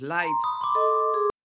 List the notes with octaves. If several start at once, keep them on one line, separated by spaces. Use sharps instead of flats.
A#5 C6
B5 D#6
C6 D6
A4 D#5
G#4